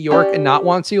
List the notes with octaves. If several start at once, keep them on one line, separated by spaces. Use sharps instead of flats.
C#4 G4 D5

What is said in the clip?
York and not want to.